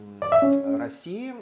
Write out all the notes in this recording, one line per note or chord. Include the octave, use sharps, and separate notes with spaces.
D5
E5
C#4